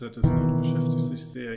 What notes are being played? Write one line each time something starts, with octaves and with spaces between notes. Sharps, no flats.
B2 D#3 E3